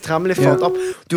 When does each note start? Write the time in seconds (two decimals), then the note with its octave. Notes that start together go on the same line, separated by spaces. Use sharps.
0.38 F#4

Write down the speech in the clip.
Tramli fährt ab. Du